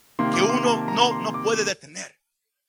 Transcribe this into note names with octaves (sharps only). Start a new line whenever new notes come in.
C3 D#3 A#3 C6
D6
C6
A5
A#5
C6
D6